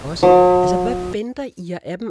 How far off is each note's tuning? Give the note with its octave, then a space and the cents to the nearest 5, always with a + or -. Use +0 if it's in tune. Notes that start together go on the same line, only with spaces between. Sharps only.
F#3 -45